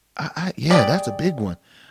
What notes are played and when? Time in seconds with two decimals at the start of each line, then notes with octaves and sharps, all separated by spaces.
0.71 G#3 G4 D5